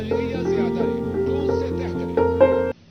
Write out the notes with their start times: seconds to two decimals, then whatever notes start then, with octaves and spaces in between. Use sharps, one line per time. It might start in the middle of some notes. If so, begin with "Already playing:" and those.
Already playing: F1
0.11 F2 A#4
0.34 F3
0.45 G4
0.57 A#3
0.80 F2 A#4
1.03 F2
1.14 G4
1.26 F2
1.40 G4
1.48 F2 A#4
1.71 F3
1.95 F2
2.17 F2 A#4
2.40 F2 C5
2.52 A#4